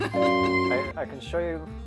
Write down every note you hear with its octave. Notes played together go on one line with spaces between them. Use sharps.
F#2 D5 F5 C6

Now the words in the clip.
I, I can show you